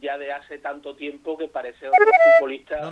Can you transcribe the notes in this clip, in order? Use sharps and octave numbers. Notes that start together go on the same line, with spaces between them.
F#5
G#4
A4
F#5
E5